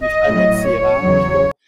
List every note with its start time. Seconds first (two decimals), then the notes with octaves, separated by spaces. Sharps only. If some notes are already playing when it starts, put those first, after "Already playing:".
Already playing: D#5
0.27 A2 F#3
0.65 C#5
1.01 E2 C#3 F#3